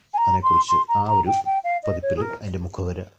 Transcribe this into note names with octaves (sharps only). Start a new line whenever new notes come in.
G#5
A#5
C6
C6
A#5
A#5
G5
G5
F5
D#5
C#5
G#4
A#4